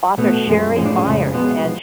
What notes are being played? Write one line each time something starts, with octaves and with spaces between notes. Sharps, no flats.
B2 A3 B3
F#2 F3 G#3
A2 F3 G#3 C#4
D4
C#4
F2 C#3 F3 G#3
B2 G#3 B3
F3